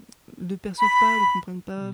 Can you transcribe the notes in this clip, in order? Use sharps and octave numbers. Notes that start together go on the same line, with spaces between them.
B5